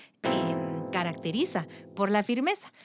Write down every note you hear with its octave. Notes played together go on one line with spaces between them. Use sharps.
G#2 B2 E3 A#3 C4 E4